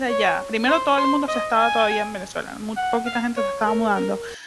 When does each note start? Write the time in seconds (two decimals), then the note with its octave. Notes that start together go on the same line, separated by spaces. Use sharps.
0.09 C#5
0.68 C5
0.98 C5
1.28 D#5
1.57 G#5
2.76 F#5
3.06 F5
3.36 C#5
3.66 A#4
3.95 A#4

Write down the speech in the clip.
de allá, primero todo el mundo se estaba todavía en Venezuela, muy poquita gente se estaba mudando.